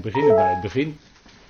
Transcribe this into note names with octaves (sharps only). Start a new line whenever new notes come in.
A#5
A4
E5
G#5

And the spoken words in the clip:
beginnen bij het begin.